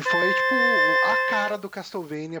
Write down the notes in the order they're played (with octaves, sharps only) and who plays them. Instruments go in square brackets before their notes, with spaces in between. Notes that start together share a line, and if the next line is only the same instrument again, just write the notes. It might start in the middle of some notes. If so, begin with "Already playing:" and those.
[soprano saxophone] C5 [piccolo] A6